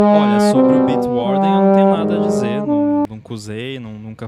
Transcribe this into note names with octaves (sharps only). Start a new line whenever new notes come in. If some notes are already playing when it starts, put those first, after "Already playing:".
Already playing: G#3
B2 G3 C4
B3
G3
G#2 D#3 G3 G#3
D4